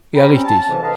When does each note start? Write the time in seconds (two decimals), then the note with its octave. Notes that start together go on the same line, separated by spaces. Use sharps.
0.15 C4 C#4 F#4 G5 A#5 B5
0.32 G3 C4 C#4
0.44 A5
0.68 F2 G#2 C3 E3 F#3
0.82 A4 B4 D#5 F5 A5 A#5